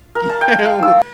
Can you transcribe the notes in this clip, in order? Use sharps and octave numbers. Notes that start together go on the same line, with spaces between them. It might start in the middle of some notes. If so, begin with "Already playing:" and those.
A#4
A5
G5
F5
E6